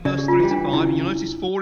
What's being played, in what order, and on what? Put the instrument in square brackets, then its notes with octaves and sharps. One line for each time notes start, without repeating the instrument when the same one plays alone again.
[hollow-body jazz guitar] C#3 [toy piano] D5
[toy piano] G4
F4
[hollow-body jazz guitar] E3 G3
[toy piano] D4
[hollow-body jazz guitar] C#3 [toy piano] E4